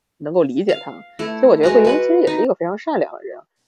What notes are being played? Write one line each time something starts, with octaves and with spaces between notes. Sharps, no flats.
F5
A3 E4
G#3 F#4 B4 A#5
F#4 B4 F#5
D#4